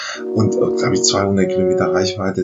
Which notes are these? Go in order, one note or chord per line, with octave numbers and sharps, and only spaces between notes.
A#3 D4 E4 F#4
F#4 C#5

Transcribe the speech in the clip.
und, äh, glaube ich, 200 Kilometer Reichweite.